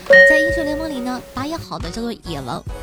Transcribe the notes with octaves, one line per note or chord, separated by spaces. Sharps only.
C#5 A#6